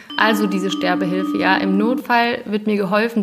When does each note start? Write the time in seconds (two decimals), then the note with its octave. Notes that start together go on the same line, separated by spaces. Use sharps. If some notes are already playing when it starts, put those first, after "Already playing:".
0.10 D4
0.20 D#4
0.70 D4
1.14 D4
1.20 D#4